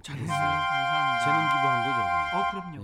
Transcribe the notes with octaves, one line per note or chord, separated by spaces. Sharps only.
F5 G5 C6